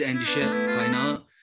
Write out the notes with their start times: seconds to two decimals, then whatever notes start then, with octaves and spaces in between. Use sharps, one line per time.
0.14 E4
0.28 B3 D4
0.41 A3 D4
0.53 B3 E4
0.67 F4
0.80 A4
0.93 B4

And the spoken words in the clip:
endişe kaynağı